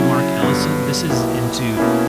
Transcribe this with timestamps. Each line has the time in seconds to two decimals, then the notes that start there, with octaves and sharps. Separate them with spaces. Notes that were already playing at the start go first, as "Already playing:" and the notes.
Already playing: C#3 F#3 C#4 E4
0.42 G2 D3 F#3 B3
1.10 B1 B2 A#3 E4 G4
1.77 B2 A#3 C#4 E4